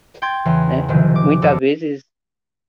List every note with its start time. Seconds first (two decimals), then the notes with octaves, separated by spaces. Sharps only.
0.22 G5 C6 G#6 A6
0.45 E2 C#3 E3
0.88 F#1 C3 D#3 F3
1.16 D6
1.42 F#2 A4